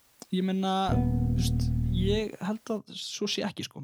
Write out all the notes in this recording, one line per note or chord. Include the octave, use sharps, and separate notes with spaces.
D#1 B3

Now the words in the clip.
ég meina þú veist, ég held að svo sé ekki sko.